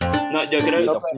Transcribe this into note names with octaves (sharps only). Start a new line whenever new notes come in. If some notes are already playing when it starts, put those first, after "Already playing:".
F2
D4
D4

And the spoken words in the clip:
No, yo creo, Poquito.